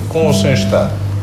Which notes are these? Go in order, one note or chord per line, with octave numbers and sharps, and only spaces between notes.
G3 E5